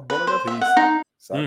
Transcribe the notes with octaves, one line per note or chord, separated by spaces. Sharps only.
B4
C5
E5
F#5
D#4